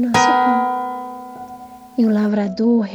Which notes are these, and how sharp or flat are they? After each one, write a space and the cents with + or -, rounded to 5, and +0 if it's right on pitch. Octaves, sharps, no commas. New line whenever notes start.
B3 +25 A#4 +25 G#5 -5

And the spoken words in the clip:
nosso pão. E o lavrador